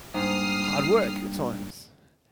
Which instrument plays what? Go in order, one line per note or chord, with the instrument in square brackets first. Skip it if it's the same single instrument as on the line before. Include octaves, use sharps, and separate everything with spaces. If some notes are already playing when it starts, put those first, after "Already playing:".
[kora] G#2 [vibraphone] G3 A#3 D4 [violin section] D#6 F6 C7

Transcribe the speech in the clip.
hard work at times.